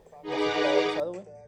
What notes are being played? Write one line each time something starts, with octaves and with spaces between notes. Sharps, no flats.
D#4 G#4 B4 F#5 A#5 D6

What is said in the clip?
no sé qué le había pasado, güey.